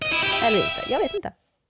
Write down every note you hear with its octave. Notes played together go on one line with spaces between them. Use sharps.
D#5
E4
G4
E5